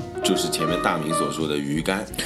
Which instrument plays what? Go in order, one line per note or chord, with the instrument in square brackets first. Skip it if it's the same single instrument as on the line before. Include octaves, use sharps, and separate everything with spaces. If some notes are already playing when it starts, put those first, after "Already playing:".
Already playing: [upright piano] D#4 F4
F#4
D#4 F4
[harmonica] D5
[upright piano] D4 [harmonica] D#5
[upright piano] D4
[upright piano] D#4 [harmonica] D5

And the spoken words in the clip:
就是前面大明所说的鱼竿。